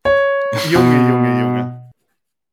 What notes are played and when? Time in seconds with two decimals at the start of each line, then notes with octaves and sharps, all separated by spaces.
0.05 C#5
0.75 B2